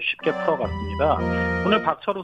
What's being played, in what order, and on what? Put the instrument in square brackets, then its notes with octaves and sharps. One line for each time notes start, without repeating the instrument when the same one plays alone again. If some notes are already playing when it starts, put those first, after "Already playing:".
[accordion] F#3 C4 D5
[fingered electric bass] E2 G3 [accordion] B5
[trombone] F3 [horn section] A#3 [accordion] A#4 D#5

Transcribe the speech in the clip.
쉽게 풀어갔습니다. 오늘 박철우